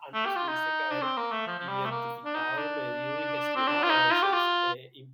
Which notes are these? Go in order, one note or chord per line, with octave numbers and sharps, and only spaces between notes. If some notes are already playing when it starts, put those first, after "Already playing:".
A3
G4
F4
D#4
D4
C4
A#3
A3
F3
F3
G3
A3
A#3
D4
D#4
D4
C4
D4
F4
D#4
F4
G4
F4